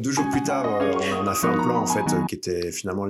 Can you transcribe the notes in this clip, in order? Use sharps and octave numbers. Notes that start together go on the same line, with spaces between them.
G#3 C#4 F#4 G#5
F#5
F#5
D#5
C#4 G#4 C#5 F5
C#6
D#6
D#6
F3 B3 D#4 F#4 A#4 C#6
A#5
B5
G#5
D#3 F#3 B3 D#4